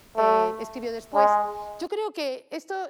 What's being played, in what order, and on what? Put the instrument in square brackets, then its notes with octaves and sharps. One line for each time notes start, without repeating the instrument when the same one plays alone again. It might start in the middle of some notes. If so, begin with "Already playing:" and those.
[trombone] A3
G#3